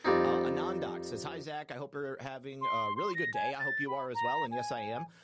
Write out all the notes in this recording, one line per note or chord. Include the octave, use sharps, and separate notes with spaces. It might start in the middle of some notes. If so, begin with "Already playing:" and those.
F2 G3 C4 D#4
C6
C6
A#6
G#5
A6
B5
A#5
G#5